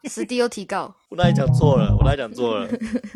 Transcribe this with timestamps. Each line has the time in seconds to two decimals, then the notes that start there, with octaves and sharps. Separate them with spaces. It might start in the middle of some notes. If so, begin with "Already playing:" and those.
1.23 C#3 F3 G#3
1.46 B2 D#3
1.62 A#2 D#3 C4
1.75 D3 F3 G3 G#3
1.88 G#1 G#2
2.01 A#1 A2 C#3 D4